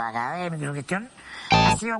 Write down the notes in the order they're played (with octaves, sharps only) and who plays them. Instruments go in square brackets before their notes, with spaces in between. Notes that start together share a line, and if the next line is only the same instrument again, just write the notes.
[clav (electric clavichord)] A1 D#5 [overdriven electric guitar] G5 A5